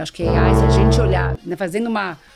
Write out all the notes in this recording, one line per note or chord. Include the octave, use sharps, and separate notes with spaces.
C2 A2